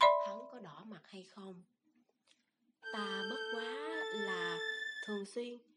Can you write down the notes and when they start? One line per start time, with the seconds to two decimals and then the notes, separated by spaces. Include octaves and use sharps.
0.01 D5 E5 B5 C6
2.85 A4 G6
3.94 A6